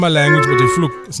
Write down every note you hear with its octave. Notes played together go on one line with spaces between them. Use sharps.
C#5
F4
A4
F#4